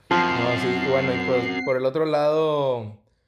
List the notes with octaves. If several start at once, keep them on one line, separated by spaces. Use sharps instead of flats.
F#2 F3 C4 F#5 C7